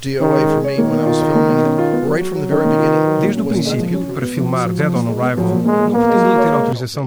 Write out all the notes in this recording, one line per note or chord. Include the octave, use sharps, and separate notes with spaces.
D#3 C#4
G#3
G#4
C#5
D#3 A#3
B2
F4
A#4
A#3
B2
C#4
F4
B3
F#3
F#4
F#3
D#3 C#4
A#3
F4
B4
F#3
A#2
C#4
A#2
G#3
F3
C#4
F#4
B3
F3
F#4
F3
F3
A#2
G#3
B3
F3 F#3
A#2
G#3 A#3
A#2
A#3 B3
G#3
F#4
C#5
G#3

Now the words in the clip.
DOA for me when I was filming it, right from the very beginning, Desde o princípio, para filmar Dead on Arrival, não pretendia ter autorização